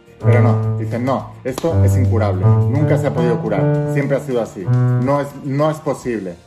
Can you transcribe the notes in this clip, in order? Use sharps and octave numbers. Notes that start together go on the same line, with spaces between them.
A2
G2
A2
D3
E3
D3
B2